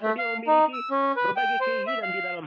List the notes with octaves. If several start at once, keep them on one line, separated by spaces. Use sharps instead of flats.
A3
F5
D#4
E6
C#4
B4
G5
C5
E5
F5